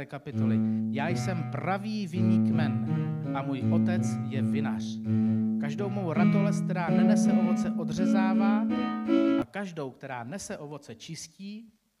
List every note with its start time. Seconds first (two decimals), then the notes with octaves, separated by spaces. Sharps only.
0.33 A2
1.06 B2
2.15 A2
2.52 B2
2.87 D#3
3.24 C#3
3.61 A2
3.97 B2
4.34 A2
5.06 A2
5.78 B2
6.15 E3 G#3
6.88 F#3 A3
7.24 G#3 B3
7.97 A3 C#4
8.33 A3 C#4
8.70 B3 D#4
9.06 C#4 E4